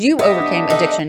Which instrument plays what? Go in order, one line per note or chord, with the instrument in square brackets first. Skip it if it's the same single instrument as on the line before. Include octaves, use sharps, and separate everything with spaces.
[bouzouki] B3 [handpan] G4 D#5 E5
[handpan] D4
[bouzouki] B3 D#4 A4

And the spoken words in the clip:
you overcame addiction